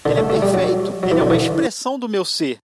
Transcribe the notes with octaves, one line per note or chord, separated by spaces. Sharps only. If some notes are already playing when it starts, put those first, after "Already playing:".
D3
A3
A3
G3
F#3
F#3
E3
D3
E3